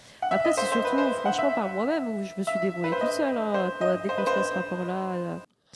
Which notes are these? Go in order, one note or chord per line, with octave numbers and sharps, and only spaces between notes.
F#5
E5
D#5
C5
C5
B4
C5
F#5
E5
E5
B4
C5
D#5
C5
D#5
C5
B4
C5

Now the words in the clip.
Après, c'est surtout, franchement, par moi-même où je me suis débrouillée toute seule hein, à déconstruire ce rapport-là, à,